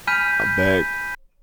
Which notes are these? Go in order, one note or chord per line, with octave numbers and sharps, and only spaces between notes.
G#5 B5 F6 G6 B6 D#7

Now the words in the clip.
I'm back